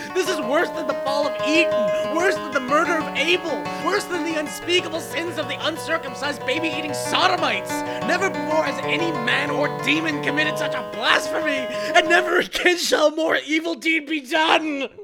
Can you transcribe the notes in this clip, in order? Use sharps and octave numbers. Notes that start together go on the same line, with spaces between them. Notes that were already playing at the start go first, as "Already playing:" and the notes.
Already playing: D4
F#4
G#3
F3
D4
G#3
D#4
G#3
G#4
G#3
D#4
G#3
G#4
G#3
D#4
G#3
G#4
F#3
D4
F#3
G#4
F#3
D4
F#3
G#4
F#3
D4
F#3
G#4
A#2
F#3
A#2
B3
A#2
F#3
A#2
B3
A#2
F#3
A#2
B3
B2
F#3
B2
D4
B2
F#3
B2
D4
B2
F#3
B2
D4
F4
F#3
D3
B3
F4
F#3
D3
B3
F4
F#3
D3
B3
G#3
D#4
G#3
G#4
G#3
D#4
G#3
G#4
G#3
D#4
G#3